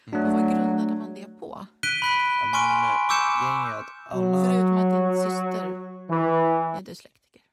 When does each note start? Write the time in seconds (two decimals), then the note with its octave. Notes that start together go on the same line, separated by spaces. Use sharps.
0.13 F#3 A3 D4
1.83 F#6 B6 D7 D#7 G7
2.02 B5 F#6 B6
2.53 G#5 C6 C#6 F6 D7
3.09 C#6 D6 E6 G6 C#7 E7
4.15 F#3
6.09 E3